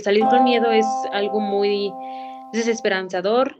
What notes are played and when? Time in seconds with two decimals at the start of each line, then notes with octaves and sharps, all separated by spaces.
0.21 C4 E5